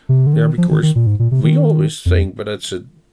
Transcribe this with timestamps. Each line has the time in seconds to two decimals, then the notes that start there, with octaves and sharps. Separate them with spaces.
0.09 C3
0.27 D3
0.33 D#3
0.58 F3
0.71 D#3
0.83 D#3
0.96 A#2
1.07 G#2
1.19 A#2
1.31 C3
1.44 D#3
2.06 F2